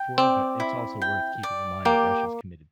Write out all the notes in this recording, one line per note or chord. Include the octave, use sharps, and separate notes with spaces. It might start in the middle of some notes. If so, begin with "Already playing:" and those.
Already playing: G5
C4 D5
E4
G5
D5
A#3 G4